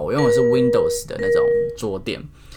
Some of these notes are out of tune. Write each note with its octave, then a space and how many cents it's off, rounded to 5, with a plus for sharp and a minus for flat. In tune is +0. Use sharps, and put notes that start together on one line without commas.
A#4 +45
A#4 +25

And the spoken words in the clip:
我用的是 Windows 的那种桌垫，